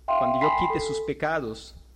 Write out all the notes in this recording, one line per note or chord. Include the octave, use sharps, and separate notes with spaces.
E5 F5 G5 C6
G5 G#5 B5 C6 B6 C7
A4